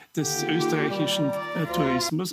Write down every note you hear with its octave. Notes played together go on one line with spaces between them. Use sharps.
D3 D#3 A#3 F4 G4
G3 A#5
D5
D2 F4